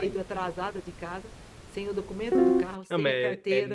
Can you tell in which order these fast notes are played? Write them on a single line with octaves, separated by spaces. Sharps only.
F#4 C4 F4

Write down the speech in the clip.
saído atrasada de casa, sem o documento do carro, sem Não, a é carteira.